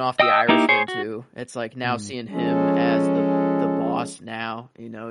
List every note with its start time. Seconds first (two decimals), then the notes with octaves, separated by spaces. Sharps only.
0.20 D#5 G5 D#6 E6
0.49 A#3 D#4 E4 G4
0.69 G#4 C5 C#5
0.88 F#4
2.33 F3 G#3 C#4 A4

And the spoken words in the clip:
off the Irishman too, it's like now Mm. seeing him as the the boss. Now you know